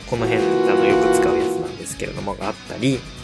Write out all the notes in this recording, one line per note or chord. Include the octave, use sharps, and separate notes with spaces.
E3 A#3 F4 F#4